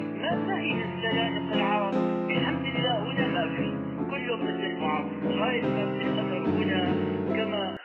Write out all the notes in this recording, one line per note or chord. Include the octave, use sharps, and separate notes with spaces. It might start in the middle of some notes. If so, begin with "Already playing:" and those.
Already playing: A2 E3 A3 D4
A2 E3 A3 D4
F#2 C#3 F3
F#2 C#3 F3
F3 G#3 C4
F3 G#3 C4
F2 C#3 E3
F2 C#3 E3
F2 C#3 E3 G#3 C#4
F2 C#3 E3 G#3 C#4
F3 A3 C#4 F#4 A4
F3 A3 C#4 F#4 A4
F#2 D#3 G#3 B3 D4
F#2 D#3 G#3 B3 D4
C3 D#3 G3 C4
C3 D#3 G3 C4
G2 D#3 F#3 A3
G2 D#3 F#3 A3
G3 C4 E4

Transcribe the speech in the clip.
ما, ما هي من سلائق العرب؟ بحمد الله هنا ما في. كلهم مثل بعض غاية ما في الأمر هنا كما